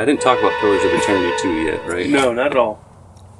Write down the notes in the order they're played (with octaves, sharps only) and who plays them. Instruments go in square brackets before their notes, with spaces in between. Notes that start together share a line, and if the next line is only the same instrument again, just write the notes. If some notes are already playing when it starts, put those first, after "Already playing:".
[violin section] A4 B4 C#5 A5 A#5